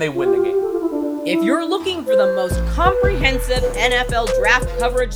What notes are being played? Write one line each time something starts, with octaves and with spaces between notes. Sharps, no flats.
F4
G4
F4
G4
A4
F4
E4
D4
E4
C5
B4
B4
B4
C5
B4
B4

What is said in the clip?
they win the game. If you're looking for the most comprehensive NFL draft coverage